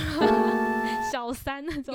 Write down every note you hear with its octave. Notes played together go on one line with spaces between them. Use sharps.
A3 A#3 F#4 G#4 A5